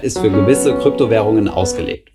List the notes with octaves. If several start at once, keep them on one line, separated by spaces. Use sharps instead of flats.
F#3
C#4
B3
C#4
B3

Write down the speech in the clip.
ist für gewisse Kryptowährungen ausgelegt.